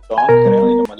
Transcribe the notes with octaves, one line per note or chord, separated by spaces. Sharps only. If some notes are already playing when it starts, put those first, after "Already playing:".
G#5
B2 A#4 A#5
G3
B3